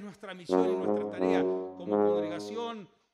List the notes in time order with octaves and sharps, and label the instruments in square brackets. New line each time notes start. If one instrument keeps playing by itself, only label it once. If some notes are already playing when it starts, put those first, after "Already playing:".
[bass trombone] F#2
G#2
F#2
G#2